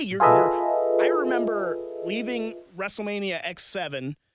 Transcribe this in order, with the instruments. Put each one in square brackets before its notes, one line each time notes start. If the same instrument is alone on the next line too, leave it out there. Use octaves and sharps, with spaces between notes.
[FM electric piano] F4 G#4 A4 B4 D#5 E5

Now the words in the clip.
You're you're. I remember leaving WrestleMania X7